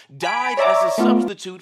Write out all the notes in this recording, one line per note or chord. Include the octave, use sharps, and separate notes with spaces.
G#5 B5 B6 D7
C#5 D5 E5 A#5 D6
A3 B3 F4